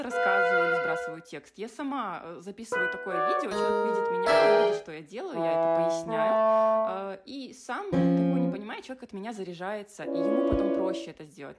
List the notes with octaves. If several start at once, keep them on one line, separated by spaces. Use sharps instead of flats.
B4 F5
B4
F#4 C#5 D5
G#3 A#4
E3 D4 E4 G#4 E5 G5
E3
A3
F3 C4 C#4
C#4 E4 F4 B4 C#5 D5